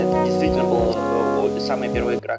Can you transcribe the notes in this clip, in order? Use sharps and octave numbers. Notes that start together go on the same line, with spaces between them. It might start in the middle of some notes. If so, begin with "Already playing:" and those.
Already playing: D#3 F#3 B3
D#4
D#4
C#3 G#3 B3 C#4 F4